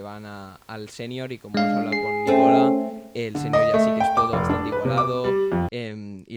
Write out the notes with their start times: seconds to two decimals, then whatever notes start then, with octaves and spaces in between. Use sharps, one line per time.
1.54 G#3 D4 F5
1.92 G#4 C7
2.27 A3 C4 C#4
3.35 D3
3.53 D#5
3.74 A3
4.00 G5
4.17 D6
4.33 F1
4.49 D4
4.72 B4
4.85 C3
4.98 D6
5.24 G3
5.52 F2